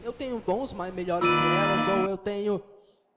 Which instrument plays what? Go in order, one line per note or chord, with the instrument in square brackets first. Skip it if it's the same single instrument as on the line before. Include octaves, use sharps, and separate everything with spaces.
[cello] D#3 A#3 [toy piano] F4 [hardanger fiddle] B4 D5 [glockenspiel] E6 D#7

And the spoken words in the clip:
Eu tenho dons mais melhores que elas, ou eu tenho